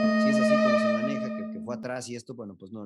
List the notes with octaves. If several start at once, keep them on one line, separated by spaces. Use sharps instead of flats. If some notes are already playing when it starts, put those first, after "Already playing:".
Already playing: A3 D#5